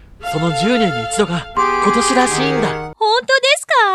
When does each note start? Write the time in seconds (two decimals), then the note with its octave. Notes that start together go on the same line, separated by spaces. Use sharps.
0.23 A4 F5
1.57 B3 G4 G#4 C6 D6
2.30 D#3 F#5